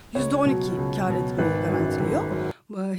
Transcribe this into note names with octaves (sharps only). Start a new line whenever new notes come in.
C#2 C#5
B2 F#3
C#2
B2 F#3
G#1 B4
F#2 F#3
G#1
F#3